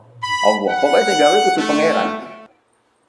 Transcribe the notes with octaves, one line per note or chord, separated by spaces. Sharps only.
B5
F#5
A3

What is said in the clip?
Allah. Pokoknya sing gawe kudu pangeran.